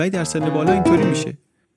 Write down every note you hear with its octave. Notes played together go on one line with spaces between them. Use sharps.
D#2
C#3 E3
E2 F#4
E4
C3 D#3
C4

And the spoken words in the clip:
ولی در سن بالا اینطوری میشه.